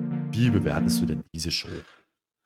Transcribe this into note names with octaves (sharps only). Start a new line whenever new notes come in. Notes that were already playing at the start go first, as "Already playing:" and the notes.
Already playing: D3 F3 A#3
D3 F3 A#3
D3 F3 A#3
D3 F3 A#3